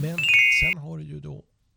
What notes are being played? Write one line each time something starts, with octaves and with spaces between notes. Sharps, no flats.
E7
F7
D#7
C#7
C7